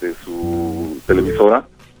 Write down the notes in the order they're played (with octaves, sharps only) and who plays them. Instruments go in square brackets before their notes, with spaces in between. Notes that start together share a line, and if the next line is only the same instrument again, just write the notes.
[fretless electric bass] F#2
[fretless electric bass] C2 G#2 E3 [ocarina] F#4
[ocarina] A4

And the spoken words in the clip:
su televisora,